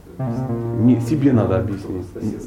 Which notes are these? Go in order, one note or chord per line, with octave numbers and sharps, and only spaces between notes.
C3
A#2
C3
A#2
A2
A#2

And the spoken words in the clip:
Не, себе надо объяснить.